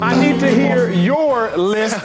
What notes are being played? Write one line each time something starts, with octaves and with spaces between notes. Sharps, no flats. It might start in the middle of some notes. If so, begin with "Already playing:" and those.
Already playing: F2 C3 F3
C4
A#3
A3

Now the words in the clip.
I need to hear your list.